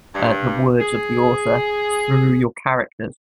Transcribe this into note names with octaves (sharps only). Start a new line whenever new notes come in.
G2
G#4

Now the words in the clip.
uh, the words of the author, through your characters,